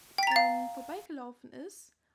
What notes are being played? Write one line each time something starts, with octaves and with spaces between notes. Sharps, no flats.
F5 G5 A#5 A6 B6